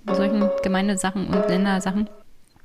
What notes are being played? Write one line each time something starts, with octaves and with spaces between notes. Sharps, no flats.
G3 C#4 C#5
C#5
G#3 E5